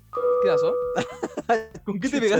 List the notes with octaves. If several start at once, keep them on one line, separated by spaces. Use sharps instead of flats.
B4 D6 D#6